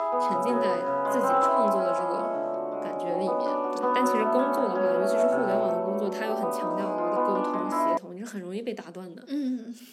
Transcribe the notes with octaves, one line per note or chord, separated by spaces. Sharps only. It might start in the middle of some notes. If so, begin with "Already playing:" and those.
Already playing: E4 G#4
B3
C#3
F#3
B3
C#3
G#3
C4
E4
G#3
C#4
F3
A3
D3
F#4
G#3
C#4
D#3
B3
D4
F#4
B3
F#3
A3
C#4
F#3
C#4
E3
A3
C3
F#3
A3
D4
F#3
G4
B3
D#4
G#3
F4
B3
D4
G#3
E4